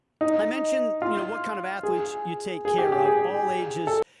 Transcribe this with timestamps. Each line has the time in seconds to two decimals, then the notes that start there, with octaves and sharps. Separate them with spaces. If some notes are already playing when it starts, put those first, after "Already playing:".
0.21 D#4
1.02 F4
1.83 G#4
2.65 G#4
2.78 G4
2.92 G4
3.06 G#4
3.87 A4